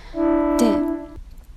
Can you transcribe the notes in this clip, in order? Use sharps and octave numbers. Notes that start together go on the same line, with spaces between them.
D4 E4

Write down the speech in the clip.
で